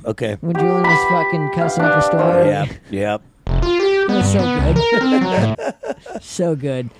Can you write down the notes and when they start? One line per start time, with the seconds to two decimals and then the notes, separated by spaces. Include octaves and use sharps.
0.55 G4
0.84 B5
1.61 F5
1.79 D4
2.19 F3
3.47 F1
3.62 F4
3.80 G4
4.09 B3
4.21 G2
4.39 B3
4.59 C#2
4.76 A#4
5.01 C4
5.21 F#3
5.37 A2